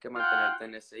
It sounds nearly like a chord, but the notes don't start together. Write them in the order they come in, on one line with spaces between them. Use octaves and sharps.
F4 G5 F#5